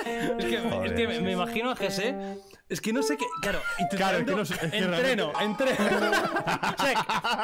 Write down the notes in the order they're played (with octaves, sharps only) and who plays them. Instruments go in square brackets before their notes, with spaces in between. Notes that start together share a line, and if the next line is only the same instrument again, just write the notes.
[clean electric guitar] A#3
G3
[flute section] A4
B5
E6
F#6
F6
F5
D5
D#5
A#4
[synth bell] G#5 A5 B5 C#6 D#6
G#3 G#4 D5 D#5 C6 F#6
E4 G#4 A#4 D#5 E5 G#5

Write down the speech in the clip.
Es que, Joder, es que me, imagino a José. Es que no sé qué. Claro, y Claro, es que no sé- es que entreno, realmente- entreno. check.